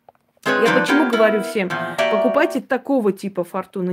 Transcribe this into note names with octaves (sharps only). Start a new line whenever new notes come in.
G#3 C4 G#4 B4 C#5
F3 G3 D#4 B4 C5 D5
A#3 B3 F4 G4 C#5
B3 E4 A#4
E2 A#2 F3
A#3 F#4 G4 D5 E5 A#5